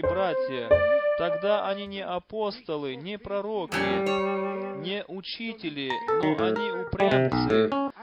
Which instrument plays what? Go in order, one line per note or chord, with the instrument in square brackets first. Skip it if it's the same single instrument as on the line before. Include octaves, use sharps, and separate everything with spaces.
[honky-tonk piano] C5
D5
[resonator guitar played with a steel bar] F2 A#2 C#4 [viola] G3
[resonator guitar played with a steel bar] C#5
[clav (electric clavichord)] A#5
A4
D#3
A2
A#4
G3
C3
B1
A2
C#4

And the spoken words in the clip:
братья. Тогда они не апостолы, не пророки, не учители, но они упрямцы,